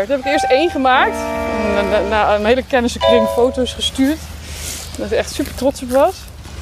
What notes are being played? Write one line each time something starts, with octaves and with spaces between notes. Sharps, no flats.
G5
A#3 D4 A#4 E5
C#5 E5 G5 B5